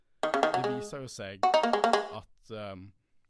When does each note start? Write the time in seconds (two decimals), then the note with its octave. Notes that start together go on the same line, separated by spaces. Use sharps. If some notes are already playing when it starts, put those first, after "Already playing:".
0.23 D#3
0.34 C#3
0.43 D#3
0.54 F#3
0.64 G#3
1.43 F#4
1.54 D#4
1.63 A#3
1.73 G#3
1.84 A#3
1.93 G#3